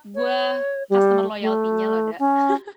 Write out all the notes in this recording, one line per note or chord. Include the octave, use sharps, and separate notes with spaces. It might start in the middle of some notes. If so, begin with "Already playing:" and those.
C#5
G3
A3
C#4